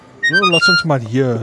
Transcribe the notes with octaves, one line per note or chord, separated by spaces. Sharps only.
A#6
G6
D#6
F7
F6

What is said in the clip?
Lass uns mal hier.